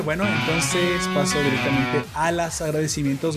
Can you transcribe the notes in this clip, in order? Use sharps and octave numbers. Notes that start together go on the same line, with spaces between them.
A2
B2
C#3
F#3
B3
A2
B2
B2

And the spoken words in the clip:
Bueno, entonces paso directamente a los agradecimientos.